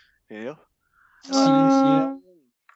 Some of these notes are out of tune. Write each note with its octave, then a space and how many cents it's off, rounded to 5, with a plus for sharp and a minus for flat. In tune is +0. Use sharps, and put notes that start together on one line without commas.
C#4 -40